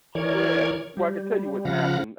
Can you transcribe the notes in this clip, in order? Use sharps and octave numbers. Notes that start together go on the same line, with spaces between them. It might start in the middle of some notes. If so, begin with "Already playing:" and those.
E3 A#4 C#5 D5 G#6
G3
C#3 F3 F5 F#5 B5 A#6